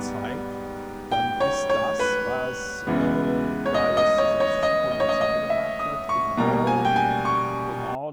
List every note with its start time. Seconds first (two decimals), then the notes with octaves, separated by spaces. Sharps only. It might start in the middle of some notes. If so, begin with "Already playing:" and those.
Already playing: G#2 G3 B3
1.12 G5
1.40 C#5
1.69 C#5
1.99 B4
2.87 E2 C#3 E3 G#3 B3
3.65 C#5
3.74 D#5
3.97 D#5
4.18 C#5
4.40 C#5
4.63 D#5
4.91 D#5
5.00 C#5
5.09 D#5
5.21 D#5
5.50 E5
5.79 D#6
6.09 C#6
6.37 B2 G3 A#3 A#5
6.67 G#5
6.85 G5
6.96 G#5
7.25 C#6